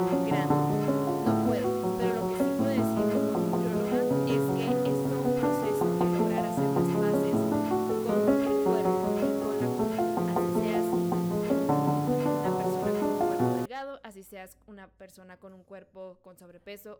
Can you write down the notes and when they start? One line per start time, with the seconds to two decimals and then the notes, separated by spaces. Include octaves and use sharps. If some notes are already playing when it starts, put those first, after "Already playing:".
Already playing: F3 F#3
0.12 C#4
0.31 D3
0.50 D3
0.69 G#3
0.88 C#4
1.07 F4
1.26 A2
1.45 B3
1.64 F#4
1.83 F#3
2.02 F#3
2.21 F#3
2.40 C#4
2.59 A2
2.77 A2
2.97 G#3
3.16 C#4
3.35 F3
3.53 F3
3.73 G#3
3.91 B3
4.11 C#3
4.30 C#3
4.48 F#3
4.67 B3
4.86 C#3
5.05 C#3
5.25 B3
5.43 D4
5.62 G#4
5.81 F3
6.00 F3
6.19 A3
6.38 F4
6.57 C#3
6.76 F3
6.94 G#3
7.13 C#4
7.33 A2
7.52 D4
7.71 F#4
7.89 A4
8.09 G#3
8.28 C#4
8.46 G#4
8.66 F#3
8.85 F#3
9.03 G#3
9.22 C#4
9.41 G#4
9.60 B2
9.79 A3
9.98 F4
10.17 F3
10.36 F3
10.55 A3
10.74 F4
10.93 F3
11.12 F3
11.31 G#3
11.50 C#4
11.69 D3
11.87 D3
12.07 B3
12.26 D4
12.45 F#3
12.63 F#3
12.82 G#3
13.02 D4
13.21 F4
13.40 B2